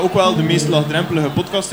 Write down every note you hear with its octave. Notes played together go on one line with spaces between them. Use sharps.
A3
D#3
D3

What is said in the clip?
ook wel de meest laagdrempelige podcast